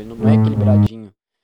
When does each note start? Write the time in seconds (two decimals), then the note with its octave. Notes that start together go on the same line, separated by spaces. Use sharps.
0.20 A2
0.55 G#2